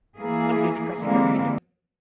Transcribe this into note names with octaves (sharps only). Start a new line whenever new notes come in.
E3 A#3 G#4
D3 E3 G3 G#3 A#3 C4